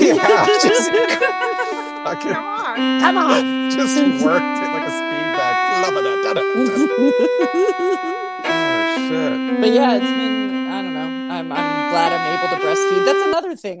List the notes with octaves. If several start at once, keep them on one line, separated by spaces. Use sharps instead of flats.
F#4
E4
F#4
D4
C4
C4
D4
E4
F#4
G4
G4
B4
F#4
E4
C4
B3
C4
C4
D4
F#4
G4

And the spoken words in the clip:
Yeah, just fucking Come on. Come on. just worked it like a speed bag. Oh shit! but yeah, it's been I don't know. I'm I'm glad I'm able to breastfeed. That's another thing.